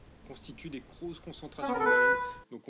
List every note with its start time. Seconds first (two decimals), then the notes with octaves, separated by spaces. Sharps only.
1.62 C#4
1.68 B3
1.74 A#4
1.79 A4
1.85 B4